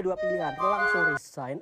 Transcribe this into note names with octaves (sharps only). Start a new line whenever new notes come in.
D#5
G5
C6 D6 D#6
G#4 F5 F#6